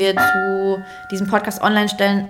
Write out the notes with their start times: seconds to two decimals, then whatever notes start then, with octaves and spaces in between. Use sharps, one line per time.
0.17 F#5 F6 A6 A#6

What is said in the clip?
wir zu diesem Podcast online stellen,